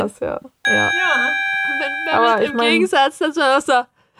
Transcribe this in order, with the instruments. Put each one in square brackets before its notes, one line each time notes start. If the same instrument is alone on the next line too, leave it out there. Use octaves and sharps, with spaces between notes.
[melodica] G5 [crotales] G#6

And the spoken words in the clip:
das, ja. Ja. Ja. Und wenn Aber Mehmet im mein- Gegensatz dazu sagt,